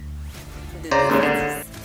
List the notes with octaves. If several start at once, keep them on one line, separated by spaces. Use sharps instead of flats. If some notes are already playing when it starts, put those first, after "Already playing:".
C#3 C5 D5 A#5
D#2 G#2 C#3
D3